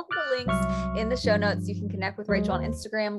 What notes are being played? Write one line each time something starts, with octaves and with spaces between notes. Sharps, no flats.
D6 F6 F#6 A6
C2 F#3 E5 C#6 F6
G2 F3
D2 F#3 G#3
D#2 C5